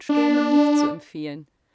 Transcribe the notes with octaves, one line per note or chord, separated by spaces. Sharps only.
D4